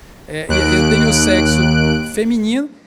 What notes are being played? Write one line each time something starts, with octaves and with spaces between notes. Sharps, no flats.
D#2 F#6 D7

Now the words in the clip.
É, e eu tenho o sexo feminino,